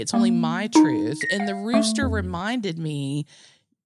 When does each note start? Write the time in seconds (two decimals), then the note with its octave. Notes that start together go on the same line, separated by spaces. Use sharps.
0.14 A#3
0.75 D#4
1.21 A#6
1.40 F5
1.74 A3
2.02 F2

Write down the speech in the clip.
It's only my truth. And the rooster reminded me